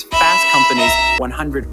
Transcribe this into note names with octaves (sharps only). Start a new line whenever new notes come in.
E5 B5
B5
E5 A#5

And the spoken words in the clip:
Fast Company's 100